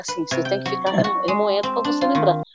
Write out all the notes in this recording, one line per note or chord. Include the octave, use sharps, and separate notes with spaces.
B4
C3
G5
F#3
D5
F#4
G#3
C4
D4
F4
D#3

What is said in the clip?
Assim, você tem que ficar remo- remoendo para você lembrar.